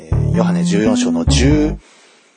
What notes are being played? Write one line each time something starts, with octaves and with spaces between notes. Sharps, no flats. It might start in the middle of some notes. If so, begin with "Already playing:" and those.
D1
F3
B3
C#2 D3 C4 C#4
G1